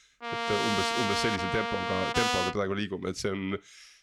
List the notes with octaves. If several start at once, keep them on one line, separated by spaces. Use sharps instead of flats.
A#3
A#3
B3